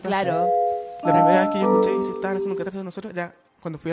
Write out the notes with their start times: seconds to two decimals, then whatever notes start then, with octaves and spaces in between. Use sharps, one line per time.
0.23 G#4 B4 F5
1.03 D4 D#5 F5 A5 E6
1.60 G3 B3 A4 B4 A#5 D6
1.84 G4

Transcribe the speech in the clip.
Claro. La primera ¿cachai? vez que yo escuché que se estaban haciendo un catastro de nosotros era cuando fui